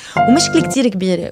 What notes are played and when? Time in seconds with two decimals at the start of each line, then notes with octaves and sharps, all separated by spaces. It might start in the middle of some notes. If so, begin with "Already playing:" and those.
0.16 G1 F5
0.58 F3